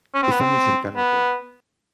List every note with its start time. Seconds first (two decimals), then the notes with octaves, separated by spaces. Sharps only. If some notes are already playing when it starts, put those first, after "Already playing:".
0.14 C#4
0.23 C4
0.31 B3
0.40 C4
0.97 B3